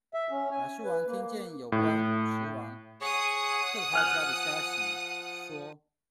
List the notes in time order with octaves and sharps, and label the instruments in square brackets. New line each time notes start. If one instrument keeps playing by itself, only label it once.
[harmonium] E5
C#4
G#5
B4
A#3
[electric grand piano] A2
[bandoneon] G#4 C#5 C#6 [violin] F#5 D#6
[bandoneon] F3 [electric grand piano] G#5 F6 F#6